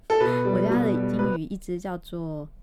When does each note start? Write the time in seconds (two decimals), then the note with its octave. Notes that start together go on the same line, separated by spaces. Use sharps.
0.10 A4
0.20 B2 B4
0.45 G3
0.70 B2
0.95 G3
1.19 C3 B4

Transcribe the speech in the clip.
我家的金鱼一只叫做。